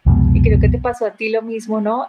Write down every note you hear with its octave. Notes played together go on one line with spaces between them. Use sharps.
C2 F2 B2 G#3